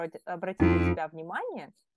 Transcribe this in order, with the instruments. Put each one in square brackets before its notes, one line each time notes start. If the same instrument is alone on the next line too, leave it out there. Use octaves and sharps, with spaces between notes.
[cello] F2 [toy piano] C#4 D#4 E4